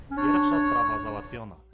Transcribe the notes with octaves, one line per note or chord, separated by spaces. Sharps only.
C#4
D4 C#5
C#5